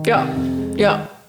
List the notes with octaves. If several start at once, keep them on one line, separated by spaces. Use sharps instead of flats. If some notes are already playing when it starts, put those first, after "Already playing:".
Already playing: D#3
C3
F2
G#3
D#3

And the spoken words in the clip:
Ja, ja.